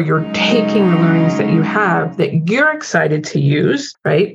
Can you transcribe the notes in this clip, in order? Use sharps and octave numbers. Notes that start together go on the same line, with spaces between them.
C#3 F#3 G#3 D#4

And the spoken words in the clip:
you're taking the learnings that you have that you're excited to use, right?